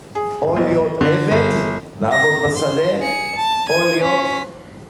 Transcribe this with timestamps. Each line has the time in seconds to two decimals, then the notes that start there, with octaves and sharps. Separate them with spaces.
0.15 G#4
0.57 B1
1.01 D3
1.31 G1
2.12 A#6
2.55 C6
2.99 G#4 C#7
3.35 A5
3.67 G#6 D#7
4.01 C#4 B6